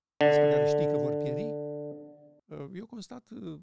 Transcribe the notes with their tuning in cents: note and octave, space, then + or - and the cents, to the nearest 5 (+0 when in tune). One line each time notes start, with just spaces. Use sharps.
D3 +5